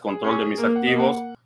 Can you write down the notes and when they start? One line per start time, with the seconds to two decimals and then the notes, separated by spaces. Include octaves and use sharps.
0.08 G#4
0.24 C#4 G#4
0.41 G#4
0.58 A#3 A#4
0.76 F#5
0.87 A#3 D#5
0.99 F#5